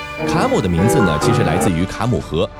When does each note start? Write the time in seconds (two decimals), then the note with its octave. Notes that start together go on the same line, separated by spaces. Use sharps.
0.18 E3 A#3 D#4
0.35 A#1
0.77 E3 G3
1.00 C6 F6
1.21 D2 D3 B3 F#4 D#6
1.53 A3 A#3 C#4 G5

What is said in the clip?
卡姆的名字呢，其实来自于卡姆河。